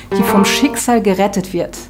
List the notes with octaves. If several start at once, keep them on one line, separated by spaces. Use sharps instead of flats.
G3
A#3
A3
A#3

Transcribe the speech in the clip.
die vom Schicksal gerettet wird.